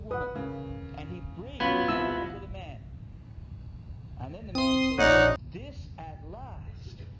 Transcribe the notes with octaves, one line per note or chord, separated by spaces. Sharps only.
B4 F#5 D#6
C#3 A#3
F#3 B3 C#4 F4 F#4 B5 G#6
C2 C3 E4 E6
C4 C6 D#6
A#1 D#4 C#5 D5 F#5